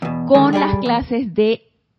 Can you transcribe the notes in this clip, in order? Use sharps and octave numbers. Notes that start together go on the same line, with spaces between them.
E2 B2
D3 D#3 G#3
G3 G#4 D5 B5
E2